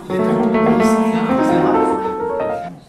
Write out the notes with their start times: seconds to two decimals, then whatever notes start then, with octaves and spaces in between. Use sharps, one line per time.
0.10 F#3
0.19 A3
0.29 A#3
0.40 A#3
0.54 A3
0.66 A#3
0.80 A3
1.29 C4
1.39 D#4
1.49 F4
1.59 F#4
1.74 A4
1.89 A4
2.05 A4
2.20 A#4
2.29 C#5
2.40 D#5
2.49 F5